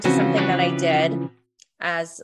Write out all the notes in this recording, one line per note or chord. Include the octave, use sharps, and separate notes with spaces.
C#3 E3 F3 C4 C#4 F#4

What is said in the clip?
to something that I did as